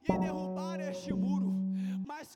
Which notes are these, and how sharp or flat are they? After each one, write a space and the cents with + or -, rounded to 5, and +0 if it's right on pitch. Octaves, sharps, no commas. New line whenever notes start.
F#3 +5
F#3 +45